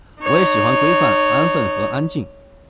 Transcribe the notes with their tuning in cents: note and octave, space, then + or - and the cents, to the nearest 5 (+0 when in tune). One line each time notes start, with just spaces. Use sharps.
D#4 -35 C#5 +0